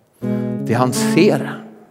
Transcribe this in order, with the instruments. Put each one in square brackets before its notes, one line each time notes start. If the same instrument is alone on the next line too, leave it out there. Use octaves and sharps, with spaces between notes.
[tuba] B2 [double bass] G#3
[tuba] C#3
[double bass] A3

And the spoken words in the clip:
Det han ser